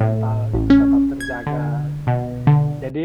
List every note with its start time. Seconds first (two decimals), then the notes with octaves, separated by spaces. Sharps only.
0.01 A2
0.54 A1
0.70 C#4
1.21 G#6
1.46 D3
2.07 B2
2.47 D3